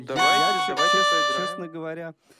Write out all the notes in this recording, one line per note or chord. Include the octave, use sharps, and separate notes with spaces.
F#5 C#6
D5